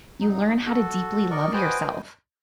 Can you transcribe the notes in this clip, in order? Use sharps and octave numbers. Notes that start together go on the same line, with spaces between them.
F#3 D#4
F#4 A4
A#4 D5 D#5 C#6
F#4 B4 C5 D#5 G5 G#5
D#3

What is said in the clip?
you learn how to deeply love yourself.